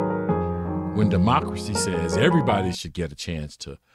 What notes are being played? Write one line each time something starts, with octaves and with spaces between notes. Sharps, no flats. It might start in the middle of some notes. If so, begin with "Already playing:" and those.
Already playing: G#2 D#3 F#3 G#4 A#4 B4 C#5
A#4
F2 G#4
D#3 F#3
F2
F3 G#3
F#2 A#4
G#4 B4
F3 G#3 A#4 C#5
G#5 B5
A#2 F#5 A#5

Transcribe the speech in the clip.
When democracy says everybody should get a chance to